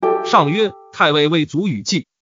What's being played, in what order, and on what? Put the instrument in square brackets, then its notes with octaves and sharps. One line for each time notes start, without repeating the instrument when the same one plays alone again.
[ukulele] G4 A4 G5